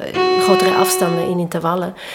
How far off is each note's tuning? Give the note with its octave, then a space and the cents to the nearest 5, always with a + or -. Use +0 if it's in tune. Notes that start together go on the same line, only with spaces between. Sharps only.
F#4 +0